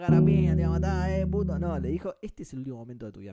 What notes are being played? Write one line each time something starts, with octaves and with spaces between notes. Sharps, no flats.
D#2 F#3